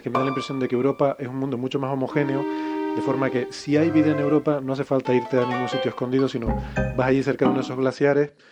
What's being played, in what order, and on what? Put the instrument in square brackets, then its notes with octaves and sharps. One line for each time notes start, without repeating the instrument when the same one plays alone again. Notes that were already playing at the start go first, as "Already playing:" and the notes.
[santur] D6
[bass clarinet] D#4 [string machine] G4
[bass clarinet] G#2 [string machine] C5 E5
[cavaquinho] A4
E5
A4 C#5
F#4 C#5 D6
G4 C5
[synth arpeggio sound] C#6
A#1 C3 G3 G#3
A#1 C3 G3 D#5 G6 A6
G3 A#3 C4 D4 D#4 F#5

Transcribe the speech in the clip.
que me da la impresión de que Europa es un mundo mucho más homogéneo, de forma que si hay vida en Europa no hace falta irte a ningún sitio escondido, sino vas allí cerca de uno de esos glaciares,